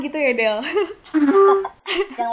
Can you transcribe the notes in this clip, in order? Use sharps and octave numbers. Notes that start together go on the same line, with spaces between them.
D#4
D4
C#4
G4